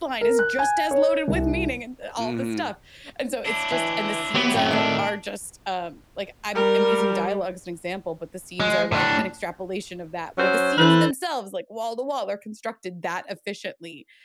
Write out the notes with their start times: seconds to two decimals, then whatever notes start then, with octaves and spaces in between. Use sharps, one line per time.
0.21 A#4
0.39 F#6
0.59 G#5
0.91 C#5
1.28 C2
3.46 D4 E4
3.72 E3
4.35 F#3 B3 C4 E4 G4 B4
4.55 F#2 A2 F#3 A3 C4 G5
4.71 D#3 A3 D4 D5 E5
6.55 G3 A#4
8.60 G#3
8.92 A2 D4
10.37 F#3 C#4 C5
10.78 E3 A4 B4 C5